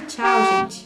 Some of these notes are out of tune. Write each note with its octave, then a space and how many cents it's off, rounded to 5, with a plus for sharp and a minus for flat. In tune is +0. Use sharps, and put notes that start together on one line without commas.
G4 -35